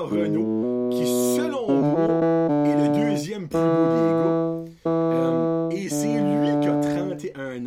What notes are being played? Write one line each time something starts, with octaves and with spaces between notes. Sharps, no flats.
G#2
A2
B2
C#3
D3
E3
E3
E3
D3
E3
E3
D3